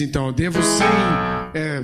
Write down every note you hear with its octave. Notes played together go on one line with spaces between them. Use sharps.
E3 G#3
B1 A4 G5 G#5 C#7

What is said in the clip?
então, devo 100 é,